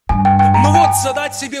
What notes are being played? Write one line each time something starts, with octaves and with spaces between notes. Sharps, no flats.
G2 G#5
G5
G5
A#5
G#5
G5
G#5